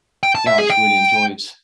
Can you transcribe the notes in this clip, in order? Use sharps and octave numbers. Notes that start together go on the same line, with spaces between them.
G5
A5
E5
G#4
G5